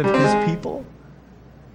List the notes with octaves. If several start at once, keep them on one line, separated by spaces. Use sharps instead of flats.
G3
C4
G#3